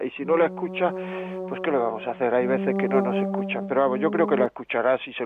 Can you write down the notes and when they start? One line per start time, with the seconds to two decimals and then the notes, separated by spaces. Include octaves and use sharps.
0.21 F#3
2.39 G3
3.85 G#3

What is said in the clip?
Y si no la escucha, pues ¿qué le vamos a hacer? Hay veces que no nos escuchan, pero vamos, yo creo que la escuchará si se